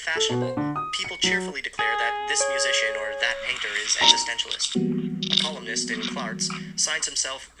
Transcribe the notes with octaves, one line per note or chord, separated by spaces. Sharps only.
A4
B2
C5
D3
D#6
C#7
F#3
G#4
C#5
A#5
E3 F#3 G3 A#3 B3 F#4